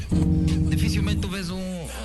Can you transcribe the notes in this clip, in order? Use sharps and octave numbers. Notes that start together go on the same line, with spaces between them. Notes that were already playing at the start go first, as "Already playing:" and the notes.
D1 F2 D#3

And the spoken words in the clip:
dificilmente tu vês um,